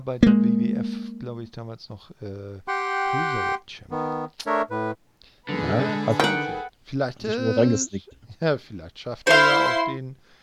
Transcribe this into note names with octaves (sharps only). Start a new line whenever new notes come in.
G#3 A#3
G4 F#5 G5 C6 F#6
D#3 B3
A3 D4 A#4 C#5 E5
A2 B4
D3 G#4 A4 B4
D#3 F#5 G5
E4 C5 F5 C6